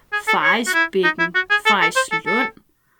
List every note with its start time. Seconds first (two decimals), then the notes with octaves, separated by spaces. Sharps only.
0.13 G#4
0.28 A4
0.43 C#5
0.67 F#4
0.74 E4
1.04 D#4
1.19 E4
1.35 F#4
1.50 G#4
1.66 A4
1.81 A4
1.96 C5
2.11 A4
2.27 A4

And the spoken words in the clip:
Fejsbækken, Fejslund.